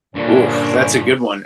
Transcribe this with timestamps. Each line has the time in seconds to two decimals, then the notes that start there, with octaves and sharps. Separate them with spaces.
0.15 G2 A#2 D3 F3 C#4 D4